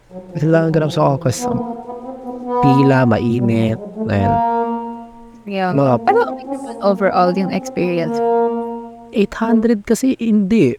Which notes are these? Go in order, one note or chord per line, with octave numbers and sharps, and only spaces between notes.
F#3
F3
G3
F#3
E3
F3
E3
F3
B3
A#3
A#3
B3
C4
B3
B3
G3
F#3
G#3
A3
A#3
A3
A#3
C4
C4
C#4
A#3
A#3
B3
C#4
C4
C4
B3
A#3
A3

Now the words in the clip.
Kasi lang ganap sa Ocas. Pila, mainit. Ayan. Yeah. Mga Pero okay naman overall yung experience. 800 kasi hindi.